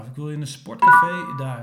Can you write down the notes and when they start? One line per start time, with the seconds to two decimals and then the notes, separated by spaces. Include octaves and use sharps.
0.82 B5
0.88 F#6
0.93 D6